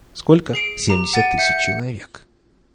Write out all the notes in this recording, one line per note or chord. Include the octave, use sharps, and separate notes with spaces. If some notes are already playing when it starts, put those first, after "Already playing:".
G#4 C7 D7
G4 A#5
F#5 A6 D#7
E5 G6 C#7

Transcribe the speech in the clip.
Сколько? 70 тысяч человек.